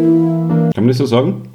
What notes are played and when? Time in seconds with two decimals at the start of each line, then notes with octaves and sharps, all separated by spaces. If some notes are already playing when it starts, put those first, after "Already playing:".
Already playing: E3 A#3 E4
0.50 E3 A#3 D4